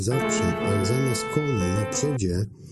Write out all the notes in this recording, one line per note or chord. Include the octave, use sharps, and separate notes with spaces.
F3 A4
A3
G#3
A3
A3
B3 A4
C4
C4
B3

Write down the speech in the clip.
zaprzęg, ale zamiast koni na przedzie